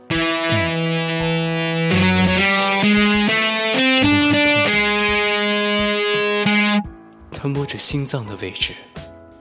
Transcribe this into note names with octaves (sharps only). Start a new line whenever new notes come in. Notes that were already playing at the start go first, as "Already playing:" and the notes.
E3
F#3
F#3
G3
G#3
A3
C4
D4
D4
G#3
G#3